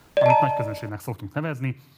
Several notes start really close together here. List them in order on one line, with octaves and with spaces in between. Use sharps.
D5 D#5 A5 A#5